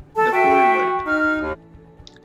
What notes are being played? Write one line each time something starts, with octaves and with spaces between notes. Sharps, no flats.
A4 A5
F#4 E5 G5
D#4 F6
D#2